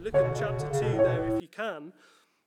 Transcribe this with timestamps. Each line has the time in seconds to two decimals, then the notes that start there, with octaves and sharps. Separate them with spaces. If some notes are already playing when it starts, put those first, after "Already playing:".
0.13 D3 C#5
0.22 B2
0.31 D3
0.35 B2
0.39 C#3
0.48 B2
0.59 D3
0.71 C#3
0.82 B2 A4
0.93 A2
0.99 C#5
1.05 B2
1.16 A2